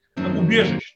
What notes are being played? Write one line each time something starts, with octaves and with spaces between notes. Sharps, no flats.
F#2 D#3 F#3 C4 D4
A#3 C4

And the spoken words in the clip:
э, убежищ.